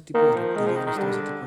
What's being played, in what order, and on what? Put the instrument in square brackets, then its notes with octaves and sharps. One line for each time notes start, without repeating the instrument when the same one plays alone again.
[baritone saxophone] D#3 [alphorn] A#3
[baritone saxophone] F3
[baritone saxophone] D#3 [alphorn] G#3
[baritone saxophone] F3
D#3
D#3
[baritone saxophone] D3 [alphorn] G3